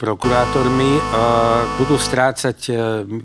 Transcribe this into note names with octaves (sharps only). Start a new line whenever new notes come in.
G#1 B3 A4 C#6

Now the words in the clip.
prokurátormi, uh, budú strácať uh,